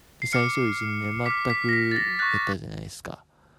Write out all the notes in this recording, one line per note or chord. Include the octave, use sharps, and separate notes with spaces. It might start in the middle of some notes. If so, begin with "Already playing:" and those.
C7
D6 F6 C#7
D6 F6 B6
B6
A#6
B6
A6
A#6
C#6 F#6 A6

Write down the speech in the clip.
で、最初1、2年全くやったじゃないですか。